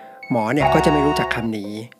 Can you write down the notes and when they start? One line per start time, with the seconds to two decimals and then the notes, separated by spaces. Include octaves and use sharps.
0.23 C#7
0.60 C#2 F#4 E5 G#5 A#5 C#7